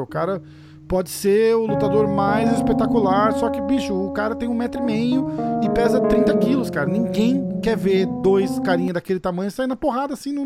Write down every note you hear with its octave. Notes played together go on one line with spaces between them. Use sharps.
F2 D3 D#4
E2 C3 D#3 C#4
A#3
B3
C4
E2 B2 C#4
C#4
F2 C3 D#3 D4
D#4
A#3
G#3
A3
G#3
G3
F#3
F2 C3 E3 F3
F#3
G3
G#3
A3
A#3
F2 C#3 E3 B3
C4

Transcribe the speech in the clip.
O cara pode ser o lutador mais espetacular, só que, bicho, o cara tem um metro e meio e pesa 30 quilos, cara. Ninguém quer ver dois carinha daquele tamanho sair na porrada assim, não...